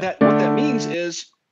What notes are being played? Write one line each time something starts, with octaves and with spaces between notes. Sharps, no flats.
D3 A3 D5